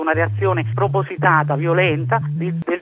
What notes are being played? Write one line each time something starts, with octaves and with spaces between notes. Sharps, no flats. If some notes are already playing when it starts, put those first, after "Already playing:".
G#2
A2
B2
A2
B2
C#3
D3
B2
C#3
B2
C#3
D3
E3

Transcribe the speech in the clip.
una reazione propositata, violenta di, del